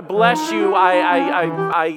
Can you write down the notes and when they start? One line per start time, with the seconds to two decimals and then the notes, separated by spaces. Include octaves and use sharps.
0.16 F3
0.31 D#4
0.46 E4
0.60 F#4
0.74 F#4
0.92 D#4
1.11 C#4
1.24 D4
1.40 E3
1.57 G4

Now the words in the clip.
bless you. I, I, I,